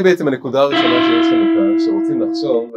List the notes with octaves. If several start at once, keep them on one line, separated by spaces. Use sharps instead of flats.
E4 E5 F5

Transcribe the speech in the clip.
בעצם הנקודה הראשונה שיש לנו כאן, שרוצים לחשוב